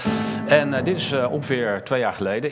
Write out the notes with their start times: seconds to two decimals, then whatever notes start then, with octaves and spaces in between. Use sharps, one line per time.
0.04 A1 G#2 D#3 G3 A3 C4
0.77 A#1 G#2 D#3 G#3 B3
1.49 D#3